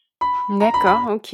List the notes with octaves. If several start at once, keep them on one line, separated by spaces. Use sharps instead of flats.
B5
A#5
B5
B5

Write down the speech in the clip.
D'accord, OK.